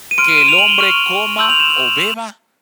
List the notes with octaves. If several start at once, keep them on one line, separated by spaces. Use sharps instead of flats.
D#7
C6 F6 D7
D#7
E7
F7
F#7
G7
C#6 F6
C6 E6 G6 F#7
F7
E7
F#7